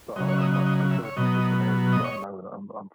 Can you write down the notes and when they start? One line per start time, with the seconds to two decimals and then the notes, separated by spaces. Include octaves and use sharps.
0.16 C#3 F#3 D#5
0.28 C#5
0.38 E5
0.41 D#5
0.54 D#5
0.66 D#5
0.91 E5
1.05 C#5
1.17 B2 F#3 D#5
1.93 D#5
2.04 C#5